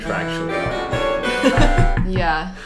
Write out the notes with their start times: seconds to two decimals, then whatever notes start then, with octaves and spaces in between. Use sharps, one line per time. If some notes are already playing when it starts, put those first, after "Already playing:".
0.03 E3
0.49 C4 C#4 D#4 F4 G4 D5
0.70 F2 A2 G#3 C#4 F#4
0.91 F2 D#3 G3 D4 C#5
1.22 F#4 B4 C5
1.51 D3 B3 G4 F5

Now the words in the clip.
Contractually obligated now. yeah,